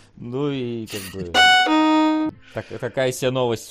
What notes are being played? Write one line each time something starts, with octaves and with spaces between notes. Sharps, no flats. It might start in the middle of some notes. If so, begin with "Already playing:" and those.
F#5
D#4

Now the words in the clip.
Ну и как бы так, такая себе новость.